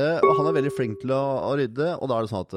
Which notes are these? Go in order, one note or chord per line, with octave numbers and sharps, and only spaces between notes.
G4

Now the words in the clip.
Og han er veldig flink til å, å rydde, og da er det sånn at